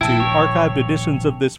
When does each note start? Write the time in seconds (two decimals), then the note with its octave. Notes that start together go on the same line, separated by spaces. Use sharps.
0.01 D#1 A#1 B2 E4 G5 A5 E6
0.20 C#5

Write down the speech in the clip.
to archived editions of this